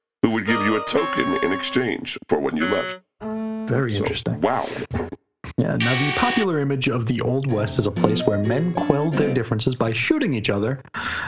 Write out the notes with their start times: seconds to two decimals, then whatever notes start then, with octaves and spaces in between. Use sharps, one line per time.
0.47 A#4 D5 D#5 D#6
0.97 C4 C#5
2.61 F#3
3.21 A3
5.82 F#4 G4
7.49 D2 C3
7.96 F3 B3 F4 A4
8.20 D#5
8.44 B2 F#4 G#4
8.75 C#4 D4 C#5
9.12 C#3 G3 B3 C4 D#4 F4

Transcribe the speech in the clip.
who would give you a token in exchange for when you left. Very So, interesting. Wow. Yeah, now the popular image of the Old West as a place where men quelled their differences by shooting each other,